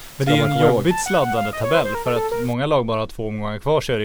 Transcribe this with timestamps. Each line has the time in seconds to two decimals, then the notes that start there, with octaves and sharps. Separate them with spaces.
0.27 F5
0.91 A5
1.06 F#5
1.22 F#5
1.37 F5
1.53 D#5
1.64 C#5
1.75 C5
1.85 C5
1.94 A#4
2.05 A4
2.16 A4
2.32 A#4